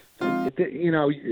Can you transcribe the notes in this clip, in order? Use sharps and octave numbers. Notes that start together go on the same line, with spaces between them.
F3 G#3 C4 D#4 F4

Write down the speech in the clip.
you know,